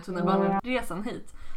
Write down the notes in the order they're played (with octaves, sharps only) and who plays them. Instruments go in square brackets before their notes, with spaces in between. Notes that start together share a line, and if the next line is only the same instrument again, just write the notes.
[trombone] F3 [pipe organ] G3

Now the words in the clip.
tunnelbaneresan hit.